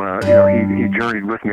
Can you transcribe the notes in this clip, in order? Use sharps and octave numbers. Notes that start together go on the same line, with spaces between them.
G2 D4